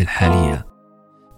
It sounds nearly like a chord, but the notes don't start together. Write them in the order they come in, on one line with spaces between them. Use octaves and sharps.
B3 F4 A3